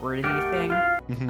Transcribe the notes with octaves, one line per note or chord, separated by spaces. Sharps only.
A3 G4 A#4 F#5 G5
F4 F5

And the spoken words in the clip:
worthy" thing Mhm.